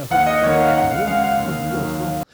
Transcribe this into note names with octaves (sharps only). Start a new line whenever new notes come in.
D#2 F#5
D#5
D#3 A#3 C#5
F5
C#2 F#5
F5
C#3 G#3 F5
F5
D#2
D#3 F#3